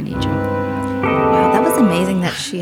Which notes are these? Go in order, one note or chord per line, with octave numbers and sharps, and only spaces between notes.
C#2 G2 D#3 C4 B4
E2 D3 A#3 G4 A4 D#5